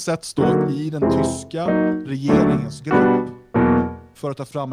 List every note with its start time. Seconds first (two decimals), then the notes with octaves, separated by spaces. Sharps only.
0.38 D3 F#3 A#3 D#4 F#4
1.02 F2 C3 E3 G#3 C4
1.65 F#3 A#3 D#4
2.28 D#2 D3 F#3 A3 D4
2.91 B2 G3 B3 D4 F#4
3.54 E2 B2 F#3 A#3